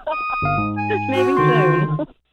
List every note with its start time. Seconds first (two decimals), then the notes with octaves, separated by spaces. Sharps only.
0.11 D#6
0.42 G1 F5
0.58 G#2
0.77 G#5
1.15 F#4
1.37 D3 D#3 C4 C6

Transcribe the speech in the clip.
Maybe soon.